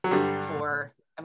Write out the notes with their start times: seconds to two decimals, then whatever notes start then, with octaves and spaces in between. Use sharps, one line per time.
0.04 F#3
0.11 G2 D3 G3